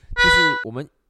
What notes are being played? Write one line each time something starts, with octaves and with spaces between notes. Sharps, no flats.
B4